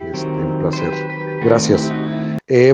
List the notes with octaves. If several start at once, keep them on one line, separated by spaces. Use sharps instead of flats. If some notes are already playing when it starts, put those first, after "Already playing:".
Already playing: E4 G4
D#3 F#3 C4
C5
G4 B4
G4 B4
D#3 A3 C4 F#4 A4
E4 G4
D#4 F#4
E4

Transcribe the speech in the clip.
Este, un placer. Gracias. Eh,